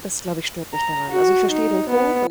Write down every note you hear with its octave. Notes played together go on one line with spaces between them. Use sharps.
A#5
F#4
D#4
B3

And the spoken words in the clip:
Das, glaube ich, stört mich daran. Also ich verstehe den Punkt und